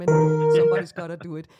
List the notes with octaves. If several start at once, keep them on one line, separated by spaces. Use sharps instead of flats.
D#3 A#4